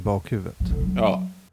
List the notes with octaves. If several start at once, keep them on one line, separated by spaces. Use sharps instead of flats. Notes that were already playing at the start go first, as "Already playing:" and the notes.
F3
D3
F#3